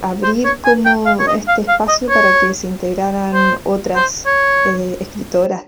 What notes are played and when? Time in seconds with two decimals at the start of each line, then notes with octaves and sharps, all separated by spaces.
0.24 C5
0.45 C#5
0.65 G#5
0.86 G5
1.06 F5
1.20 C#5
1.27 D#5
1.48 F5
1.69 F5
1.88 D#5
2.10 C#5
3.34 C5
3.96 C5
4.26 C#5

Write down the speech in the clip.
abrir como este espacio para que se integraran otras eh, escritoras